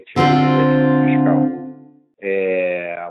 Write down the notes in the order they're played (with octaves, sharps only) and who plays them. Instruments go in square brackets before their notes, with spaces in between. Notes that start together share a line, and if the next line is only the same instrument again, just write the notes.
[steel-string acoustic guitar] D3 C4 F4 C5